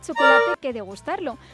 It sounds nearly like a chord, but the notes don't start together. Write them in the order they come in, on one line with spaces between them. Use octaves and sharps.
A#5 D5 A#4